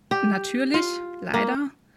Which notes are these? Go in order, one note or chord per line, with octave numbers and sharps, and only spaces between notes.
G4
F4
A#3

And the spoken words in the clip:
natürlich, leider,